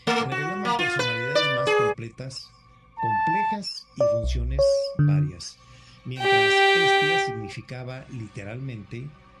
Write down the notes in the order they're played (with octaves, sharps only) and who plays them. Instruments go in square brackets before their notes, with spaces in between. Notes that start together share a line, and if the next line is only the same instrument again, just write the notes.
[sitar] A3
F#4
A#3
F4
B4
D5
G#4
[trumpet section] A5
[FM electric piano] D5
B1
C#5
D3
[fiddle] G4 G5